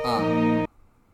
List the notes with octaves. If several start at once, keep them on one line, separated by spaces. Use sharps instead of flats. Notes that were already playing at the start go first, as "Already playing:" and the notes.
Already playing: A#4 D#5
A#2 F3 A#3 D#4